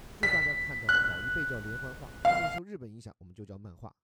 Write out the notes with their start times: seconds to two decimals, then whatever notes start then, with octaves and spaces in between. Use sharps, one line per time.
0.23 B6
0.89 F#6
2.25 F5